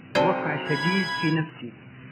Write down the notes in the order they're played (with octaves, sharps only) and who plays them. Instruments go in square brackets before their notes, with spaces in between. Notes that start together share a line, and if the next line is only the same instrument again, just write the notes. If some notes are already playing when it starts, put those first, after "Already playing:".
[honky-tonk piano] B1 F#3 D#7 [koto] C4 G5 [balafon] D5 A5
[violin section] B5 G#6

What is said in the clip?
وقع شديد في نفسي.